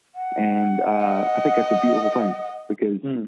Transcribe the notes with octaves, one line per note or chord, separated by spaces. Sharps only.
F#5
D#5